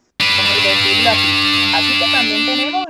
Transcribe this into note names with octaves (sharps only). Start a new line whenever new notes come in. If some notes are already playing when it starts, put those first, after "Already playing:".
D4 B4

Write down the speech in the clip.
por decirlo así. Así que también tenemos